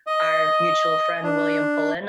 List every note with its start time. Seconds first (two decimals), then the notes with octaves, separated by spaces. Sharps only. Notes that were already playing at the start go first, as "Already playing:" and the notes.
0.07 D#5
1.23 D4